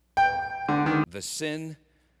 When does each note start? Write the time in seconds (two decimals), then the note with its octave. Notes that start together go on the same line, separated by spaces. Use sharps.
0.17 G5
0.69 D3
0.86 D#3